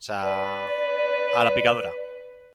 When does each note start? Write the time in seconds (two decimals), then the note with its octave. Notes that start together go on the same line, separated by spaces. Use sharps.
0.23 B4 D5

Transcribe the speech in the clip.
sea, a la picadora.